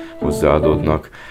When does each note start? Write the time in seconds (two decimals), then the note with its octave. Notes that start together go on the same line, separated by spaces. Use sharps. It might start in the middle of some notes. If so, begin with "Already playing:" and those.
Already playing: E4 E5
0.21 E2 B2 A3
0.62 D4 D5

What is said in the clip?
hozzáadódnak.